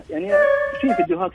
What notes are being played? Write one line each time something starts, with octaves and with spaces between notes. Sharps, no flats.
D5
C#5
D5
F5